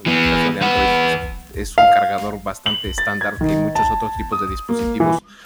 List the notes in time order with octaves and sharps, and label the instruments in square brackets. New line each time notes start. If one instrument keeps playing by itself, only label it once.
[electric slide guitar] E3 B3
E2 B4 F#5
[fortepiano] F5
[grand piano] F#7
A6
G#6
D#3
A5
D#6
A#3
E3